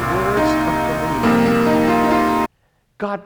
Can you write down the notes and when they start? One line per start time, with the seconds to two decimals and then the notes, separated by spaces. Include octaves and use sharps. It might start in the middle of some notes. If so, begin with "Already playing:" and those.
Already playing: C2 A#2 G3 F4
0.37 D#4
1.23 F2 C3 G3 A#3
1.46 A#3
1.66 D#4
1.88 F4
2.04 D#4
2.10 F4